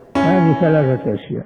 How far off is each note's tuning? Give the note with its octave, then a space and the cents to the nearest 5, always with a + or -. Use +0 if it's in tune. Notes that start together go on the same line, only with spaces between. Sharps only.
C#4 +0 E4 +20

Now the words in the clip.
هذه ثلاثة أشياء.